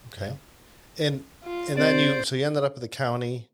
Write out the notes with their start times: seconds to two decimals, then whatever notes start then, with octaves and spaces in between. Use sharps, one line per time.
1.44 F4
1.77 C3 C5 D5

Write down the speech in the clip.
Okay. And and then you so you ended up at the county.